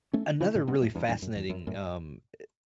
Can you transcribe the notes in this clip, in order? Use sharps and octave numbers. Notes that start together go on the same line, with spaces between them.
A3 C#4
C#3 E3
A2 C#3
G2 B2
F#2 A2
E2 G2
E2 G2
F#2
E2
F#2
F#2 A2